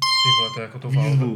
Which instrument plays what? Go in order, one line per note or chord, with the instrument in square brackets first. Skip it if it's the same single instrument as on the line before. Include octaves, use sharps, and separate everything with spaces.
[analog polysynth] C6